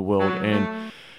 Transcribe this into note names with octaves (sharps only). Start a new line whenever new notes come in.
F#3
A3